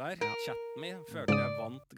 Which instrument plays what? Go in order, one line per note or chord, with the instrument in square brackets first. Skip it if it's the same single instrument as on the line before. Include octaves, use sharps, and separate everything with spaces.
[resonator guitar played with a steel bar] A#4
[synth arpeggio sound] G#2 C#3 D#6 [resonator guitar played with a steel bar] D5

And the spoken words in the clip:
der. Ja. Chatme følte jeg vant